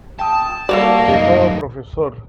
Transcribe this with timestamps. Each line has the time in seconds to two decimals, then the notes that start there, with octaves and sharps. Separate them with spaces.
0.19 G5 A5 D#6
0.69 G3 A#3 F#4 A4 C#5 D5
1.08 F#2 D#4 D#5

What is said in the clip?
Ah, de todo profesor,